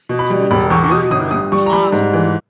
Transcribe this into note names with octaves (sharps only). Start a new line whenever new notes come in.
B2
B5
G3
E1 B5
E2 C#6
C#6
B2 D#6
G1 D#6
G2 D#6
G3 C#6
A#5
G3 B5
G#2
E3